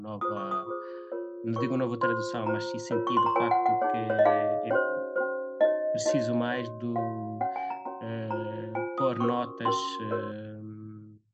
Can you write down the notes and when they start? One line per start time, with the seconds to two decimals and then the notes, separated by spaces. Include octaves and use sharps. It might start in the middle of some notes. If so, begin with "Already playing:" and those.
0.21 F4 G#4 C5 D#6
0.37 C#6
0.51 D#6
0.66 F4 G#4 C5
1.12 F4 A#4 C#5
1.56 F4 A#4 C#5 C#6
2.01 F4 C5 C6
2.46 F4 C5 A#5
2.91 F4 A#4 C#5
3.07 C#6
3.17 C6
3.26 A#5
3.36 F4 A#4 C#5 G#5
3.51 F#5
3.66 F#5
3.82 D#4 G#4 C#5
4.10 C#5
4.19 D#5
4.25 D#4 G#4 C#5 F5
4.71 C#4 F#4 C5 C#5
5.16 C#4 F#4 C5
5.61 D#4 F#4 C#5 D#5
6.06 D#4 F#4 C#5 D#5
6.51 F#4 C#5
6.96 F#4 C#5 F5
7.41 C#4 F#4 C#5 F#5
7.56 G#5
7.70 A#5
7.85 C#4 F#4 C#5 A#5
8.31 F4 C5 A#5
8.75 F4 C5 G#5
8.98 D#6
9.20 C#4 F#4 A#4 C#6
9.65 C#4 F#4 A#4 C6
10.11 F#4 A#4 C#5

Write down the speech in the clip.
nova, não digo nova tradução, mas sim sentido o facto que é preciso mais do uh, pôr notas, uh,